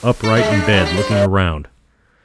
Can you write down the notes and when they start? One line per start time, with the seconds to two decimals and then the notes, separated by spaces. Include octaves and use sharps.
0.24 A4
0.37 G#3
0.51 D4
0.73 F#3
0.86 G4
0.97 C5
1.11 A#2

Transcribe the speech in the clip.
upright in bed looking around.